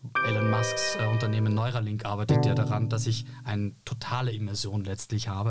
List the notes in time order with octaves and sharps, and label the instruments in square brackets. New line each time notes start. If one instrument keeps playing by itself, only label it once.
[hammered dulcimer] C3 E3 [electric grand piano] D6 G6 D7
[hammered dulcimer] B4 [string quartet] D#5
[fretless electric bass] B2 D3